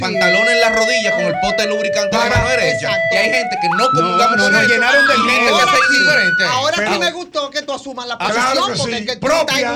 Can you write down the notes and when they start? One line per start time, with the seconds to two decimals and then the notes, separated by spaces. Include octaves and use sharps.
0.14 E5
1.04 E5
1.19 D5
1.34 F#5
1.48 E5
1.63 D5
2.23 E5
2.83 E5
3.42 F#5
3.57 G#5
3.72 F#6
3.76 E6
4.32 F#6
4.91 G#6
5.06 E6
5.21 D6
5.81 G#6
5.85 F#6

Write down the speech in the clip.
pantalones en la rodilla con el pote lubricante de la Para- mano derecha. exacto. Y hay gente que no No, comulgamos no, con eso. llenaron de que sí, indiferente. ahora sí me gustó que tú asumas la Claro posición que porque Propia.